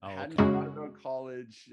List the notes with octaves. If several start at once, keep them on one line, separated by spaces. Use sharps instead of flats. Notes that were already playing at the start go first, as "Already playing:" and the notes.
F#2 C#3 G#3 F#4